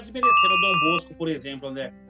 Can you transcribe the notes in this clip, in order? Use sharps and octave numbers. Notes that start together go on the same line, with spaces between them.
D6
F7
D#7
D6